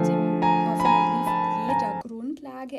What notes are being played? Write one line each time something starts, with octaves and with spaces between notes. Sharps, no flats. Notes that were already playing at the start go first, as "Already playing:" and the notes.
Already playing: D3 F3 A3 G#5
G#5 A#5
B5
G#5 A#5
A5 B5
G#5 A#5